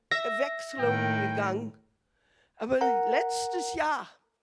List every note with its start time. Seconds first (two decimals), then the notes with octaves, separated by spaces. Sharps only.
0.11 E5 A#6
0.79 A2 D#3 G5
2.81 A#4 F#5 A#5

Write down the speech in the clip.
Wechselungen gegangen. Aber letztes Jahr,